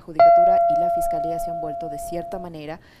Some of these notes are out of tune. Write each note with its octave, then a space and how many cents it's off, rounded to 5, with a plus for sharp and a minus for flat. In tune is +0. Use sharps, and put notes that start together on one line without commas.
F5 -35